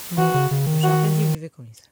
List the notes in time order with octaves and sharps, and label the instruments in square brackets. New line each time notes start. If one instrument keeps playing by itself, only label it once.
[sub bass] E3 [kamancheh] F#4
[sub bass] C#3
C#3
D#3
[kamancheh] F#4